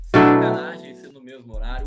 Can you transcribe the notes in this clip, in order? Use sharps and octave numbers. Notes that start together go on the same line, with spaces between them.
B2 F#3 A3 D4 E4